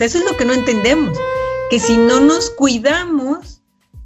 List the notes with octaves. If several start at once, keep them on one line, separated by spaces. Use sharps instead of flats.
B4
C5
A#4